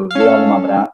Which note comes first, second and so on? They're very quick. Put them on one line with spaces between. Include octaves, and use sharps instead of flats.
F5 C#4 A4